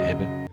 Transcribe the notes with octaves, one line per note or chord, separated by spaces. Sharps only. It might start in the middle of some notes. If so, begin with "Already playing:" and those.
Already playing: F#2 C#3 F#3 D#5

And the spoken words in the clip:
hebben